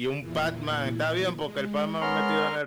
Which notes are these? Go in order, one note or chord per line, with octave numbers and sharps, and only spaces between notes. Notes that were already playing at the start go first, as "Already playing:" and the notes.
E2 A#2 E3
G#3
B3 C#4 A#4 C6 F6